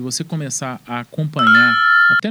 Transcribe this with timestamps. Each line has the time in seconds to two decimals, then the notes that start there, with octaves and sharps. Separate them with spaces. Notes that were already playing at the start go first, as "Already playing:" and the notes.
1.39 E6
1.47 F6
1.55 A6